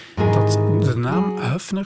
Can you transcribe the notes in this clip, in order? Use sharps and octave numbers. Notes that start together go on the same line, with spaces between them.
G#2 C3 D#3 E3 G#3 G#4
F#3 G#4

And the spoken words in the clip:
dat de naam Hufner